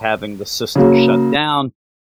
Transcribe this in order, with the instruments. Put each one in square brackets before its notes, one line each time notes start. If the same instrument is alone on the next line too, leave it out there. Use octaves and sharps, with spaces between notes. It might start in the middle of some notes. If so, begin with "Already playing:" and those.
[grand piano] C#3 F#3 A#3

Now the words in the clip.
having the system shut down.